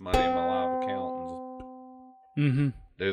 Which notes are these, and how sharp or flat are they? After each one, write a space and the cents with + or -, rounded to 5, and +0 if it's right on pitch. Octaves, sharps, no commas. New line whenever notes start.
C4 -30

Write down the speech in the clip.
money in my live account and just Mm-hmm. do